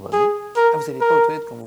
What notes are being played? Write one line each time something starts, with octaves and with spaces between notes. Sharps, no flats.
G#4
A#4
A#4